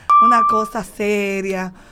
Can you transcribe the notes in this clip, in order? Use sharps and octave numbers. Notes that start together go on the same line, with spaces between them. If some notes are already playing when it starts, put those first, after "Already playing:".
D6